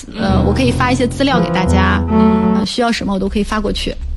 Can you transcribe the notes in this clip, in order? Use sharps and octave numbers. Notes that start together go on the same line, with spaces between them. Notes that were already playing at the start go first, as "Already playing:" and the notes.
D#2 B2
F1
E3 F3
E2
F#3 A3